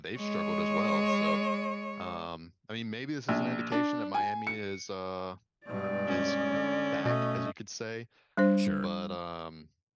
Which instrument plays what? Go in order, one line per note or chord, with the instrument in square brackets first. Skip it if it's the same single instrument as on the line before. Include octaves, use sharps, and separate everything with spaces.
[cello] G#3 C#5
[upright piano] A#1
D4
G#5
C#7
[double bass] G2 B2 [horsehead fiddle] G#3 D5
[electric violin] C#4
[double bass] D3
[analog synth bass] B2 [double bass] A3 [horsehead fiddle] D#5
[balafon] G3 D4 C5